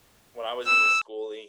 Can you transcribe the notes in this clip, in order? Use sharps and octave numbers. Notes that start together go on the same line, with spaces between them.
E6